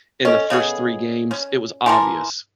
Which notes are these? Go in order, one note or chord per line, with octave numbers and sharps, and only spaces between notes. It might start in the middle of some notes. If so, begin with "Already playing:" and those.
C#4 A4 D#5
C#3 B3 G#4
C#4
E3 A4 A#4 G#5 C6 D6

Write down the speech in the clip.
in the first three games. It was obvious.